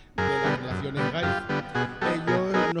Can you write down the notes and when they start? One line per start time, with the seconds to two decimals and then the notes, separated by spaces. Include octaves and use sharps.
0.18 F#2 G#4 A#4
0.44 D3 G3 B3
0.71 F#2
0.97 D3 G3 B3
1.23 F#2 F4 G4
1.49 D3 G3 B3
1.75 B2 F#4 G#4
2.01 F#3 B3 D#4 G4 A4
2.27 B2 G#4 A#4
2.54 F#3 B3 D#4 G#4 A#4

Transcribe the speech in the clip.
las relaciones gays. Eh, yo no